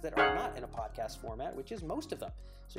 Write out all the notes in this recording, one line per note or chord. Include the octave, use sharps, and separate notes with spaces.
D#4 G#4 C#5 F5 F#5